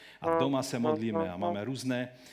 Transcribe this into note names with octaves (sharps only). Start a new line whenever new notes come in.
E3
D#3
E3
F3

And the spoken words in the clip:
a doma se modlíme a máme různé